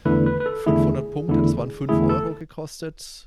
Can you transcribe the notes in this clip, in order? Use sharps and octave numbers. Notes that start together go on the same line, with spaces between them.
E2 D3 A3 E4 B4
B4
B4
A4
E2 D3 A3 E4 G#4
E2 D3 A3 E4
E2 D3 A3 E4 G#4
A4